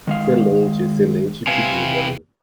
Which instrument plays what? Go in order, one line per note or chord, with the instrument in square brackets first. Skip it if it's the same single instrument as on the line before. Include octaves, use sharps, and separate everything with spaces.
[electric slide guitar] D#3 G#3 F5
[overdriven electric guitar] C3 E4 [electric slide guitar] B4 F5 G#5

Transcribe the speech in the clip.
Excelente, excelente pedida, né?